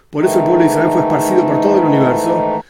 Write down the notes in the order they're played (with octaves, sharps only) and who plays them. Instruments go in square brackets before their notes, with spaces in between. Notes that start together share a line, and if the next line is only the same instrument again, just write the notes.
[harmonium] G#2 D#3 E3 A3 D#4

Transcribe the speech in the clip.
Por eso el pueblo de Israel fue esparcido por todo el universo,